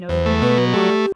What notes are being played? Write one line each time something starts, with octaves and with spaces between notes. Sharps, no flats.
E2 C5
A3
B2 B4
F#3
A3 G4